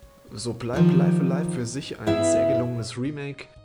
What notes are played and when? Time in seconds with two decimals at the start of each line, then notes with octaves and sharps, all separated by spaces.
0.73 D#3 F3 G3 D#4
2.06 G2 B3 E4 G#4 E5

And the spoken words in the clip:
So bleibt Life Alive für sich ein sehr gelungenes Remake,